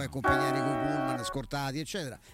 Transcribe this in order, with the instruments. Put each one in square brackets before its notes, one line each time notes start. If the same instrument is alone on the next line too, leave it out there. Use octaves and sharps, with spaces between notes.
[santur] C#4 F#4 [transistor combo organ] D#4 E5 G5